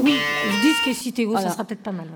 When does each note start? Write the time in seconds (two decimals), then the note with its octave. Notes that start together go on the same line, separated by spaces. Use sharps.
0.06 D3
0.51 A#4